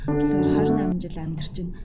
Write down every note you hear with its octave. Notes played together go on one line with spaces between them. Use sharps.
D3 D4
D3
F#2
D3
A3